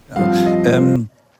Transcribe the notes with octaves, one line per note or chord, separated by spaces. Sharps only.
G2 F3 C4 F5
D#5
C5